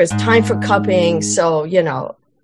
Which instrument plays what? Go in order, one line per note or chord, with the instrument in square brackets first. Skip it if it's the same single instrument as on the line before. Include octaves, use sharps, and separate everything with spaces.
[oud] G#2